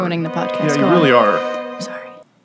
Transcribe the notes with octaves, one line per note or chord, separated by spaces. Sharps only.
B3 C5 D#5